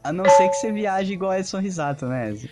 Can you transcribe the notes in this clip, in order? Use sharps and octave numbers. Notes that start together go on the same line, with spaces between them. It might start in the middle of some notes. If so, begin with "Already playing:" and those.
C#5 A5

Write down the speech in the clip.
A não ser que você viaje igual Edson Risato, né?